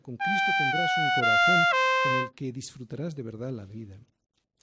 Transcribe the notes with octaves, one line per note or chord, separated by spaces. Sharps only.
G5
F#5
F5
C5